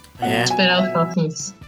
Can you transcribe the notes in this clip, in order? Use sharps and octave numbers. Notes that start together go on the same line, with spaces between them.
B2 F#3 F#5
G#5
E5